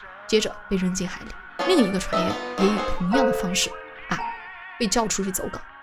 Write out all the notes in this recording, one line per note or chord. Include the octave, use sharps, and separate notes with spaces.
B3 C#4 F4 G#4 C#5
D5
D#4 A4 C5 D#5 E5
B3 F4
D#3 G#3 C4 E4 F#4
G#3 G#4 C5
A4 C5 F5 A#5 C6
A5 A#5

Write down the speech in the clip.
接着被扔进海里，另一个船员也以同样的方式啊被叫出去走岗，